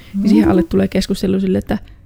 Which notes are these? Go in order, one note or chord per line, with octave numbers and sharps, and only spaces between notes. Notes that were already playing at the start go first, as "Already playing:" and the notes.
G3
A3
D#4
E4
E4